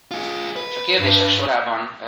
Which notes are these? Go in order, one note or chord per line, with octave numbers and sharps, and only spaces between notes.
F4 G#4
B4
G2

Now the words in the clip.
És a kérdések sorában